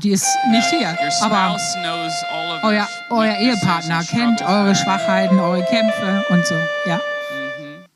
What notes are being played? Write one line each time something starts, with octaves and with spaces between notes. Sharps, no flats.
G5
F5
F5
F5
F5
G5
F5
E5
C5
E5
D5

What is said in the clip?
Die ist nicht hier. Your Aber spouse knows all of euer, euer weaknesses Ehepartner kennt eure Schwachheiten, eure Kämpfe und so. Ja. Mhm.